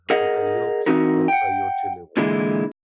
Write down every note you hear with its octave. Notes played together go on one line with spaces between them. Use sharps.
G#4 A#4 D#5 F#5
E3 C4 D#4 F#4 A#4
F#5 G5
A#2 D3 E3 G#3 E4